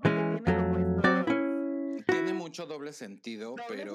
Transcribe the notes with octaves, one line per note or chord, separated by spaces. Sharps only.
E3 G#3 C#4
F2 F#3 A3
F#3 C4 F#4 D5
C#4 E4
E4 F#4